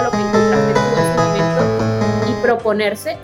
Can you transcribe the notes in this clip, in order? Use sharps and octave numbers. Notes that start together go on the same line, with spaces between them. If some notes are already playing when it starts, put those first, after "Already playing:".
Already playing: G#4
G#3
G#3 A4
C#3
G#3 B4
E3
E3 G#4
E3
A2
A2
G#3
G#3